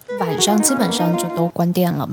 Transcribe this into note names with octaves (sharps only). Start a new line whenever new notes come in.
B4
A#4
G#4
F#4
F4
D#4
C#4
B3
A#3
D#4
F4
F4